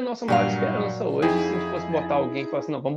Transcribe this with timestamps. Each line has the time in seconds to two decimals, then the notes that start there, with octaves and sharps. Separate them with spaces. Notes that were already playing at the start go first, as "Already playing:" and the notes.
0.28 G2 A#2 F#3 F5
1.22 F2 D#4 E4 G#4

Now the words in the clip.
a nossa maior esperança hoje. Se a gente fosse botar alguém e falar assim, não, vamos